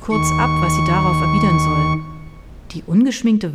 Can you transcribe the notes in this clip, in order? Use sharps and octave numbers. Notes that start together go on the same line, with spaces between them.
D#2 D#3 C#6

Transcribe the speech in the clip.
kurz ab, was sie darauf erwidern soll. Die ungeschminkte